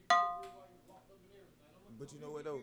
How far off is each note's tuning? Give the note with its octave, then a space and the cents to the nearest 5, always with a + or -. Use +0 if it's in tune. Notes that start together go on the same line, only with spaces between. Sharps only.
F5 +10 C6 +0 D#6 -20